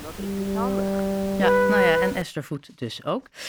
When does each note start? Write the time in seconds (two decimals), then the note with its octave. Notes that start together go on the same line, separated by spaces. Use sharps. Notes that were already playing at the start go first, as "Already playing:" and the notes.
0.19 G3
1.41 B4